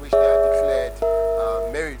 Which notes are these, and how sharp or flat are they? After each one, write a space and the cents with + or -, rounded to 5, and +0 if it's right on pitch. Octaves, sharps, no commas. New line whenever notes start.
G#4 +0 C#5 +35 E5 -5
A#4 +0 E5 +0